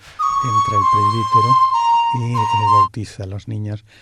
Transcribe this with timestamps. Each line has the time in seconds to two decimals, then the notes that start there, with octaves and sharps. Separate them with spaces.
0.19 D#6
0.23 C#6
0.81 C6
1.73 A#5
2.34 C6
2.38 A#5
2.66 C6